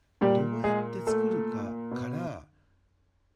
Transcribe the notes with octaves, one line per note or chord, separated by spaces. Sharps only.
A#2 G3 G4
G#3 G#4
A3 A4
B2